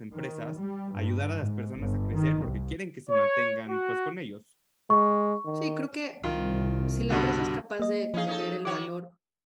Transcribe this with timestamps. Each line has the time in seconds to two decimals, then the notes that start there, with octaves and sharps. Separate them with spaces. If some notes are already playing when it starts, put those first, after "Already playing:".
0.13 D#3
0.56 G3
0.94 G2
1.37 G#2
1.78 G1
2.14 D#3
2.44 C2
3.10 C#5
3.67 F#4
4.90 G#3 C#6
5.46 D#3
6.23 C2 D#3 F4
7.10 G2 B2 D3
7.80 A#3 D#5
8.14 F3 C#4 D#4 G#4 F5
8.27 C#4 D#4 A4
8.65 D#3 F#4 C#5 D6